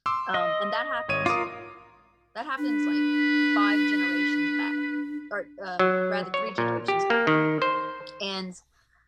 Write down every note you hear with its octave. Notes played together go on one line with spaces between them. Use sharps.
C6 D6 E6
D#5
G#1 C#5 D#7
F4 A#4 D6 D#6
D4 B4
F#3
C#5
A#2
G4
A#3
D#3
C5